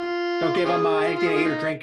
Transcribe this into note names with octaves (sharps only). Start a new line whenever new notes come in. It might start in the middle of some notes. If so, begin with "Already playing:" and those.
Already playing: F4
C#4 F4 G#4
F4
F4
G#4
F4
A#3 D#4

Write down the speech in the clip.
don't give him uh, anything to eat or drink